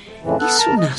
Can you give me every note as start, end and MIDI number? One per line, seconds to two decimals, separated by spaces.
0.23 0.37 41
0.23 0.37 45
0.23 0.37 49
0.23 0.37 52
0.40 0.57 59
0.40 0.57 69
0.40 0.57 90
0.59 0.75 70
0.59 0.75 81
0.59 0.75 82
0.78 0.86 75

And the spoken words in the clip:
Es una